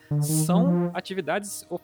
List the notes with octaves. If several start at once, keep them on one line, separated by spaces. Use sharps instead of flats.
D3
D#3
F3
F3